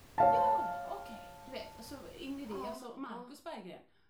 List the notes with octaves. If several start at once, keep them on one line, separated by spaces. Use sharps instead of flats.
C#5 F5 A5